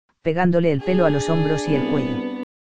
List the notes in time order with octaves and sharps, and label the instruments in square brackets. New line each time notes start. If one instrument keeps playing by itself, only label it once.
[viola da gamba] D4 [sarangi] G#4
[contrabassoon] C2 [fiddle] B3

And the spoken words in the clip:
pegándole el pelo a los hombros y el cuello.